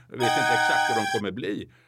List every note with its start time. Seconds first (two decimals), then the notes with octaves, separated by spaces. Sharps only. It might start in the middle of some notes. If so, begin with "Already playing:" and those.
0.20 D#4 F#5 G5 G#6